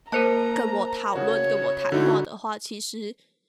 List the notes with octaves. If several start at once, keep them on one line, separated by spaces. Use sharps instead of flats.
A#3 A#4 C5 D#5 A5 A#5 F#6
C#3 F#4 C#5
D3 D#4 E4 F#4